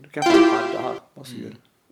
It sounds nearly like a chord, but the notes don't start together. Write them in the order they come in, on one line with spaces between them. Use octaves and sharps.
G5 F4 E4 G4